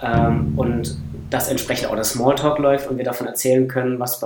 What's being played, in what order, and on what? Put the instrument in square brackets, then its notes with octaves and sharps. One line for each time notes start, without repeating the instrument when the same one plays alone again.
[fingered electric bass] F1 D2